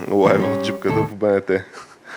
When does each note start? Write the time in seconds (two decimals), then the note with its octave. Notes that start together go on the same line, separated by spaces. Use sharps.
0.25 E3 F3 G3 A#3 C4
0.40 G3 C#4 C#5
0.88 D#2 A2 C3 D#3 A4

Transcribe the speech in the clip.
Лайва от джипката по БНТ.